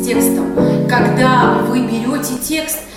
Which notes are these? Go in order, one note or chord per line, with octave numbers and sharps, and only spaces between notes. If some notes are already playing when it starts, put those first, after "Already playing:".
Already playing: F#3 A#3 C#4
F#3 A#3 C#4
D3 F3 G#3 B3 D4
D3 F3 G#3 B3 D4
G3 A#3 D4 F4 A4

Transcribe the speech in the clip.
текстом, когда вы берете текст